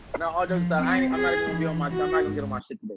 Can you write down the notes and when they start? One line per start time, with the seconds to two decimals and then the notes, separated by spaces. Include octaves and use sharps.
0.46 F3
0.77 C4
1.14 G#4
1.51 E3
1.93 F#4
2.26 G#2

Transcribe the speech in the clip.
no. All jokes aside, I ain't, I'm not even gonna be on my. I'm not gonna get on my shit today.